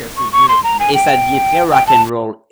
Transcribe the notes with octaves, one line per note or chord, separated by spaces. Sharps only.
C#6
C#6
C6
A#5
G#5
G5
G5
A5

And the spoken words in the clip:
assez vite, là. et ça devient très rock and roll,